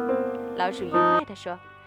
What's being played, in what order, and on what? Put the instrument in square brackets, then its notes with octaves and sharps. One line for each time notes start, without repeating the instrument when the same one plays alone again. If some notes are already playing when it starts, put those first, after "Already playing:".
Already playing: [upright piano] A#3 B3
C4
[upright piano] F3 [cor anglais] D#4